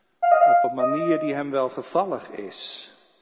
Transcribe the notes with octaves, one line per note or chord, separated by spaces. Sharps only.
F5
D#5
F5
D#5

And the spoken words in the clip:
Op een manier die hem wel gevallig is.